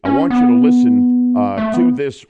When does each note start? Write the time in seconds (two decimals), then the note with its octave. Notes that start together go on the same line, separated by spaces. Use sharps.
0.05 C#4
0.30 B3
1.57 A3
1.74 B3